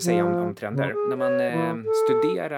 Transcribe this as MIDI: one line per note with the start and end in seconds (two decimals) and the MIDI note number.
0.02 0.48 53
0.72 0.88 49
0.92 1.16 68
1.18 1.51 73
1.52 1.73 52
1.85 2.33 69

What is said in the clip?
säga om, om trender. När man eh, studerar